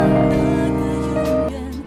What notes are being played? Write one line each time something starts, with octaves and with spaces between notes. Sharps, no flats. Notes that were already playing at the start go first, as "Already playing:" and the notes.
Already playing: C3 D#3 G3 A#4 D#5 F5
F5
D#5